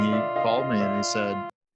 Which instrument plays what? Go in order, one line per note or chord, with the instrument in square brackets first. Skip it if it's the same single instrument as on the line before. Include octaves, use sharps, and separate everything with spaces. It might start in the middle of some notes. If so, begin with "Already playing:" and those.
Already playing: [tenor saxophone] F4 [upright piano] D5 D#5 F5
[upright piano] D5 E5
D#5 F5
D#5 F5
D5 E5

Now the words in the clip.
He called me and he said,